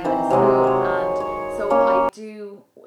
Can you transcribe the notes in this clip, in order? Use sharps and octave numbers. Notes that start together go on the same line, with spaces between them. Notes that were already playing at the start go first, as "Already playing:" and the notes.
D#3 E3 C4 C5
C3 F#3 G#3 C4
C5 C#5
C#5
A#3 C#4 C#5 G#5